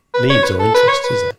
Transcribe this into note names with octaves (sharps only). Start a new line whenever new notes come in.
B4
C#5
B4
A4
B4
C#5
B4